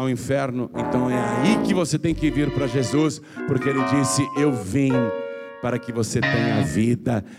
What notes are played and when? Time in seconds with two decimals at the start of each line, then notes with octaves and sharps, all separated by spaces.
0.74 E2 B2 D4
1.10 C2 F3 G#3
1.47 A1
2.11 F#1 F4 D5 B5
3.36 B3 D#4 F#4
3.61 C4 D#6 A#6 D7
3.77 C#5 E5 F#5 A#5 C6 D6
4.04 C6
4.36 G#4 B4 F#5
4.90 A#4 C#5
6.22 C#3 D#5 A6 A#6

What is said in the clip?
um inferno, então é aí que você tem que vir para Jesus, porque Ele disse: Eu vim para que você tenha vida